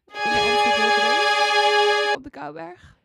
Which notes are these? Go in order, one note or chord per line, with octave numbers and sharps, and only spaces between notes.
G#4 D5 G#5